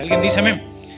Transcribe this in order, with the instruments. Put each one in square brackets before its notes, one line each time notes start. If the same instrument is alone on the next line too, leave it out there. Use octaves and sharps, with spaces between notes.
[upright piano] G2 C5 E5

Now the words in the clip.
¿Alguien dice amén?